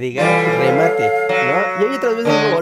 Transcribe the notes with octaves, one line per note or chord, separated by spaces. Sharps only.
E3 G3 F4 A4 C#5 F5
F#3
D3 G#3 C#4